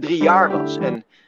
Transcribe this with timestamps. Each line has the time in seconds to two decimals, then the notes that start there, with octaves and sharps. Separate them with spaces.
0.21 G3 D4 A4 C5
0.50 D3 A3 E4 G4
0.79 E3 G3